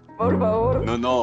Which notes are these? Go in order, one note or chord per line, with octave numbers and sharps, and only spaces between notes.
F#2
G#1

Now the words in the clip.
por favor. No, no.